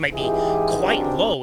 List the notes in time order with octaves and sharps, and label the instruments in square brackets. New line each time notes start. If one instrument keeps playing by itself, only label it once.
[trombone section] C#2 G#2 E3 G4 G#4
C4 D4 F#4 G4 A#4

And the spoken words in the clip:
might be quite low.